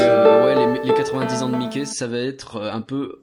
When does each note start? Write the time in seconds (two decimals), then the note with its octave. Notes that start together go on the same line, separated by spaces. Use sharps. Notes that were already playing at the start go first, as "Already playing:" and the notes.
Already playing: G3 E4
0.25 A4
0.56 A4
0.89 A4
1.22 A3
1.53 A3